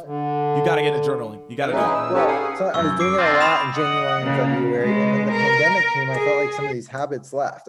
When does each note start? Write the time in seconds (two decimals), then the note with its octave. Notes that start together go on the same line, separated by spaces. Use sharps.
0.03 D3
1.72 E3 C#4 D#4 E4 G#4 B4
1.94 A#2 E6
2.14 C#4 D#4 G4 A4 B4 C#5
2.28 F5 F#5 G#5
2.40 G#4
2.74 C#2 F#2 C#6 E6
3.00 D6 C7 D7
3.18 C4 D4 F4
3.41 B5 D#6 E7
3.75 D#5 F#5
4.20 C#3 A#3
4.76 B2 G#3
5.32 A#4
6.12 G#4